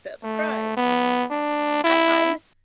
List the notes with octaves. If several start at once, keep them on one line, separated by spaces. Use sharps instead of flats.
A3
B3
D4
E4